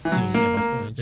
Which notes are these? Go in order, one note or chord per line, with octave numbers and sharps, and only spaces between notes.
E3
F#3
A#3
A#3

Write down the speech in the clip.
Sim, é bastante.